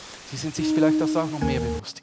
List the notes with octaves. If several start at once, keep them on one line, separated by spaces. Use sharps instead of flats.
D#4
D#2 A#3 A#4 G#5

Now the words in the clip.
sie sind sich vielleicht das auch noch mehr bewusst.